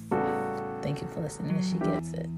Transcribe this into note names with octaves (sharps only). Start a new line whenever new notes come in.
E2 C#3 G3 F#4 A4
D3 G3 D4 E4 G4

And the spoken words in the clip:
Thank you for listening She Gets It.